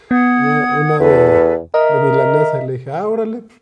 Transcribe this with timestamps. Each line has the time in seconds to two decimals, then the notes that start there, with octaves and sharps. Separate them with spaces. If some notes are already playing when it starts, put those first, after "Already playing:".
0.11 B3 F#5 D#6 G#6
1.00 E2 A4 B4
1.74 A#4 D#5 E5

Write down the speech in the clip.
una, de, de, milanesa. Y le dije, ah, órale,